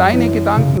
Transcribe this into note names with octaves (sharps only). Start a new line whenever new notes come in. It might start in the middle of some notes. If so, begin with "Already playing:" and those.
Already playing: F#2
E3
C#3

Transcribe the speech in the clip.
deine Gedanken,